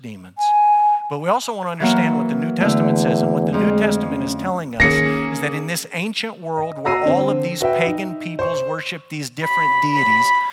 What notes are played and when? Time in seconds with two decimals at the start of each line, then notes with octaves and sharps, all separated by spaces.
0.38 G#5
1.80 E3 F#3 A#3
2.60 E2 D3 A3
3.52 F2 F3 G#3
4.09 C#4
4.80 D#3 A#3 C#4 G#4 A#6 C#7
6.57 D#5
6.85 F#4 A#5 E6 A#6 C7 D#7
7.06 D3 C4
7.61 F#4 B4 E5 G5
7.86 D#4
8.39 C5 C#6
9.43 B5
9.93 B5